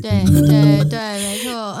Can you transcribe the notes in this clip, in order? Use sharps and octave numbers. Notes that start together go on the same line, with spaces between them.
G2
F#2
D3